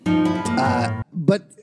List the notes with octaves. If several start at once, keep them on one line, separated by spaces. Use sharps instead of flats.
F3 D#4
E4
F3
A#3
A2